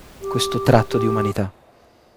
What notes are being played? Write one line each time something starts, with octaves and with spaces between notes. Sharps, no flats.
G4
G4